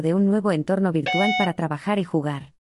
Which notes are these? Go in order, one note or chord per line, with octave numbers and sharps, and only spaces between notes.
F#5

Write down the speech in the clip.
de un nuevo entorno virtual para trabajar y jugar.